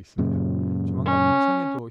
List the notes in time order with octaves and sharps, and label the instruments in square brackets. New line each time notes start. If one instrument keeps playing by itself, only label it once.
[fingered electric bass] F#2 A#2 C#3
[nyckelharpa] C#4